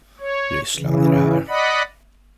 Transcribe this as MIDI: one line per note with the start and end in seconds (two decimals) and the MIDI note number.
0.20 0.60 73
0.77 1.38 49
0.77 1.38 52
1.48 1.82 74
1.48 1.82 75
1.48 1.82 78
1.48 1.82 83